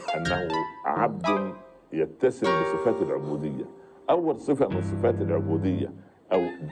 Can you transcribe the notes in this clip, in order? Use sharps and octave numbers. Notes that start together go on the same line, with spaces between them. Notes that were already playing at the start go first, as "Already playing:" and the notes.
F5
G1 D#2 F6 G6 G#6 A#6
A5 B5
D#3
E5 G#5 B5 D6 D#6
C5
G4 A#4 C#5
G2 E3
G#4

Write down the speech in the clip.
أنه عبد يتسم بصفات العبودية. أول صفة من صفات العبودية أو